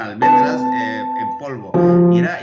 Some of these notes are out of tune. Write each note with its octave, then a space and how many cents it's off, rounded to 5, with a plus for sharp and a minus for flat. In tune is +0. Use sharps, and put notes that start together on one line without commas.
C4 -45 B4 +0 A5 +0
F3 +0 F#4 +45